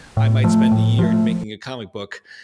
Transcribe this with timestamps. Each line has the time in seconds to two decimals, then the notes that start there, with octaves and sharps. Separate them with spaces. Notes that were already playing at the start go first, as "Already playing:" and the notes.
0.17 A2
0.44 F3 A3
0.71 A2
0.99 F3 A3